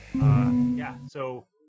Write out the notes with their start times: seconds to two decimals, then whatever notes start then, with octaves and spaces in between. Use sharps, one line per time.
0.14 C4
0.21 C#3
0.28 A2
0.36 B3